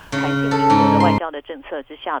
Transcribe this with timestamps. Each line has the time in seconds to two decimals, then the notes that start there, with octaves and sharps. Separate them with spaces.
0.12 C#3
0.51 A4
0.70 G#2
1.00 C6